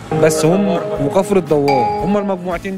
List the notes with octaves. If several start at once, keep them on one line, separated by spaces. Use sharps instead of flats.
D#3 G#3
G#3 G5 G#5